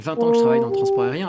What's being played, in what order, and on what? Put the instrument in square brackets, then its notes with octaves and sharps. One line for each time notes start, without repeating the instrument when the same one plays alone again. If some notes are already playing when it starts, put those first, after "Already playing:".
[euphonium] A#3
G4